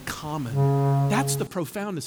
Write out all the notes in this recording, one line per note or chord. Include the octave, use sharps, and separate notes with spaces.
C#3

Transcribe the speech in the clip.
common. That's the profoundness